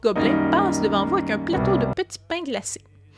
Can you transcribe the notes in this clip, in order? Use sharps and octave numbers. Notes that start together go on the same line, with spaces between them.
F#2 D#3 G3 A#3 D#4
C2 B2 G3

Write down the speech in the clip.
gobelin passe devant vous avec un plateau de petits pains glacés